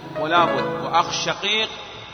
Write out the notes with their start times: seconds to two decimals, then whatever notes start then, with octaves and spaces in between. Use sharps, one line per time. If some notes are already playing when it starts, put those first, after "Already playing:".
Already playing: C#3 E3 B3 D#4
0.16 D#5
0.37 C#3 E3 A3 C#4 E5
0.47 C#5
0.58 B4